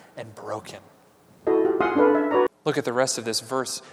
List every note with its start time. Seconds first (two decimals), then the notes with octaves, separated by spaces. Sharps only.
1.47 E4 F#4 A4 D#5
1.65 F4 G4
1.80 F4 G#4 F5 F#5 C6 D#6
1.96 C#4 D4 A4 B4 F5
2.15 E5
2.31 F#4 B4 C#5 D5 A#5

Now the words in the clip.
and broken. Look at the rest of this verse.